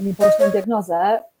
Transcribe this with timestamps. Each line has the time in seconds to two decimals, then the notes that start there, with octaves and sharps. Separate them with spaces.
0.21 D#5
0.40 C#5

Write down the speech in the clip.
niepomyślną diagnozę,